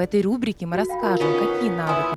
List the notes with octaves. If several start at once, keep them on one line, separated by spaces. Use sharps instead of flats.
F#4
F5 G5 B5
F4 A#4
B3 C#4 D#4
B3 E4 G#5 C6 D#6